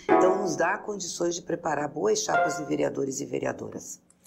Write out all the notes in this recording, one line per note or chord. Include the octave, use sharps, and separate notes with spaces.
E4 F#4 G#4
C5 F5